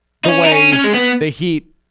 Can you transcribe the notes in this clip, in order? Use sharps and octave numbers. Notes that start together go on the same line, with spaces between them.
D#4
C#4
D#4
C#4
C#4
G#3
B3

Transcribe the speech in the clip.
the way the Heat